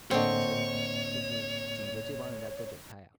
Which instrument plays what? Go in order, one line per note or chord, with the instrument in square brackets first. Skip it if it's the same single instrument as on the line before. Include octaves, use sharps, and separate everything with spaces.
[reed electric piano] A2 A#3 D#5 [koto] D3 C4 [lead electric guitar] C#5